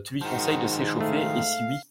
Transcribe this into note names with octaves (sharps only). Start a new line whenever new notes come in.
G#2 D#3 F3 F#4
A3 F5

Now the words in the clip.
tu lui conseilles de s'échauffer et si oui,